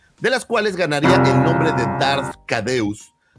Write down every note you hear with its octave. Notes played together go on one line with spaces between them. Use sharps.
C2 F2 C#3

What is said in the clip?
de las cuales ganaría el nombre de Darth Cadeus.